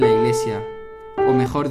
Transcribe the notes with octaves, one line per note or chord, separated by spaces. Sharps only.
A4
G4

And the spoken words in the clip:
la Iglesia. O mejor